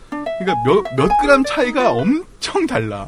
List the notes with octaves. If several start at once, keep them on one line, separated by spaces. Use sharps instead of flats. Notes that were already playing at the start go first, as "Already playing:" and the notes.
D4
E5
G#5
F#4
E5
G#4
G#5
G#4
D5
D#4
F4
B4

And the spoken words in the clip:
그러니까 몇, 몇 그램 차이가 엄청 달라.